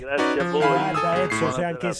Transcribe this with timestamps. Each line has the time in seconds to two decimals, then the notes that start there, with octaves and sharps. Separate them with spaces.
0.18 C#4 D#4 F#4 B4 D5
0.40 F3
0.60 D#3 E4 F5 G#5 B5
0.94 A4 G#5 D#6 E6
1.12 G1 G#4
1.30 A2 C7